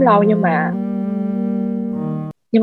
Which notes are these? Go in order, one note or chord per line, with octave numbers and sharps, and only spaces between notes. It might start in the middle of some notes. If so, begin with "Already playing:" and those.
Already playing: F3 A3
A#3
G3 A#3
A3
A#3
D#3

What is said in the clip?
lâu nhưng mà nhưng